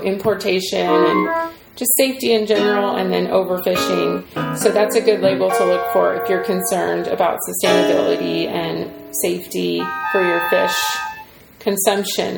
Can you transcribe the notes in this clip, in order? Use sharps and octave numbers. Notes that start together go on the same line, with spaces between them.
D#4 F4 G4 A#4
E2 D#4 C6 C#6
E4
B3 B4 D#5 A#5
A#3 C#4 G#4 C#5 D#5
D#3 E3 A3 B3 C#4 D#4
G3 C4 F4 G4 A#4 C5
C3 E3 C4 C#4
A#4 F5 G5 C#6 D7
D4 E4 G4 G#4 D5 D#5
G5 A#5 D#6
A5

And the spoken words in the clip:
importation and just safety in general and then overfishing. So that's a good label to look for if you're concerned about sustainability and safety for your fish consumption.